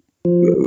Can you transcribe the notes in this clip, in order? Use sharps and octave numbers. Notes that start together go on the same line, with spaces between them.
F3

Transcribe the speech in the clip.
äh,